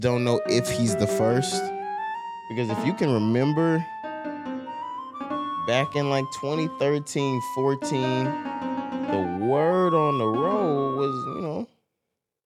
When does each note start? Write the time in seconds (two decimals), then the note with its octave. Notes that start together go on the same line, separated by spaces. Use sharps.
0.09 D5
0.25 D#5
0.45 F#3
0.67 F#3
0.87 G3 E5
1.09 G3
1.20 F#5
1.30 F#3
1.51 G3 F#5
1.67 G5
1.82 G#5
1.98 A5
2.15 A#5
2.69 G#3
2.77 A3
3.40 A5
4.04 D#4
4.25 D4
4.45 C4
4.66 A#5
4.82 B5
4.98 C6
5.14 D6
5.20 C#4
5.30 D4 C#6
5.93 C6
6.55 C4
7.19 B5
7.82 D4 A#5
8.02 D#4
8.24 D4
8.45 C#4
8.62 C4
8.77 C#4
8.92 C4
9.03 C#4
9.08 D4 A5
9.25 G5
9.40 G5
9.56 G#5
9.72 C#6
10.34 C#4 C#6
10.43 C4
10.51 B3
10.56 C4 D6
10.76 C#6
10.97 D#6
11.29 D6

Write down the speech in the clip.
don't know if he's the first. Because if you can remember back in like 2013, 14, the word on the road was, you know,